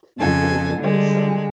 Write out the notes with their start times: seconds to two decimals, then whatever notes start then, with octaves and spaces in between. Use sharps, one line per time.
0.19 F2 C#3 A4 G#5
0.79 D3 G3 G#3